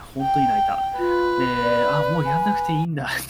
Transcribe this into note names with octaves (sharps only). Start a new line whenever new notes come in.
G5
F4 B4
D5
G#5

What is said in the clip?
本当に泣いた。で、あ、もうやんなくていいんだ っ